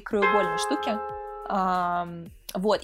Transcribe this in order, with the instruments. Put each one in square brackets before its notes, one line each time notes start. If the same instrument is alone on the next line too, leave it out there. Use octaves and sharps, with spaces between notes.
[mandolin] G#4 A4 C5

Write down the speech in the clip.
краеугольные штуки. Вот.